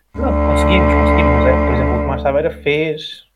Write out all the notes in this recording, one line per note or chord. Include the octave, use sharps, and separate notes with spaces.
D2 F3